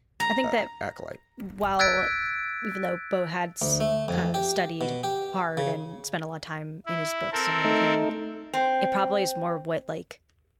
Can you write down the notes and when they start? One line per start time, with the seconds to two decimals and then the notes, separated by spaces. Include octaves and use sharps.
0.20 A#5
1.79 E6 F#6 G#6 A6 B6 D7
3.62 D2
3.80 A3
4.08 F2
4.34 G4
4.81 B2
5.03 G4
5.57 C#3
6.86 E4
7.32 C4 A4 A#4
7.65 A3 D#4
8.54 C4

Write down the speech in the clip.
I think uh, that acolyte. while even though Beau had uh, studied hard and spent a lot of time in his books and everything, it probably is more of what like